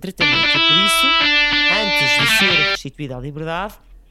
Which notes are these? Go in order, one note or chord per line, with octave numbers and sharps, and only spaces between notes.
D4
E4
D4
E4
D4
D4
A#3
A3
G3
G3